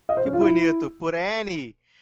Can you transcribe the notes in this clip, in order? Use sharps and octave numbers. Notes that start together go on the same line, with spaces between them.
D#5
C5
C#4
F4
E4